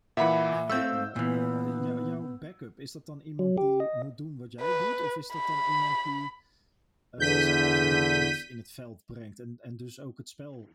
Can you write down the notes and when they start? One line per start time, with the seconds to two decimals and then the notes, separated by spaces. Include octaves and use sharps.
0.17 A#2 E3 E5 F#5 B5
0.70 A3 C4 F5 E6 G6
1.16 A#2 E3 B3
3.39 F#3
3.58 G4
3.80 D#5
4.61 B4
5.34 B5
7.20 E2 D3 G6 B6 D#7